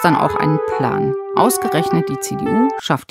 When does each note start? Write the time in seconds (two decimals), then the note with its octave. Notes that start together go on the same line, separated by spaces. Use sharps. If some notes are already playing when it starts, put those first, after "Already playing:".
Already playing: A4 B4
0.12 G#4
0.29 G#4
0.71 F#4
0.84 G4
1.37 F#4
1.64 G4
1.91 G4
2.09 G4
2.46 A4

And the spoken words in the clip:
dann auch einen Plan. Ausgerechnet die CDU schafft